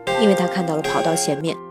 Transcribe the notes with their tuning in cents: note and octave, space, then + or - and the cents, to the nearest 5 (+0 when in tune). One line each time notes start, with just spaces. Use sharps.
F3 +0 G4 +20 C5 +5
G#4 +0 C#5 -30 G5 +0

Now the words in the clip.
因为他看到了跑道前面。